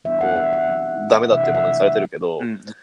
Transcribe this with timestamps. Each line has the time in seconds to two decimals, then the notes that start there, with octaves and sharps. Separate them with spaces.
0.05 E3 G3 B3 D4 E5
0.21 F#5
0.36 E5
0.53 F#5
0.68 F#3 C4
1.32 C3 E3 A3 D4 E5
1.44 F#5
1.55 E5